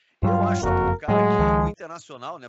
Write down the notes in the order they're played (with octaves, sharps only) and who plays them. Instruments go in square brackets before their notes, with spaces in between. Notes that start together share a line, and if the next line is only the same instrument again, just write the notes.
[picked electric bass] G2 F#3 G3 [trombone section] F4
[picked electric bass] F#1 F2 [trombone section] A#3 F#4 A#4
[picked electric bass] A2 F#3 [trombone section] G#3
[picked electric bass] C#2 D#3 F3